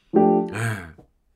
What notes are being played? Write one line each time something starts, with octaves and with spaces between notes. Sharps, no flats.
F3 A3 D4 G4